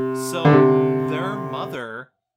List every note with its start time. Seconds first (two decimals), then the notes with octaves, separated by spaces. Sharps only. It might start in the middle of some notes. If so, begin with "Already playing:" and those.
Already playing: C3
0.45 D3
0.53 C3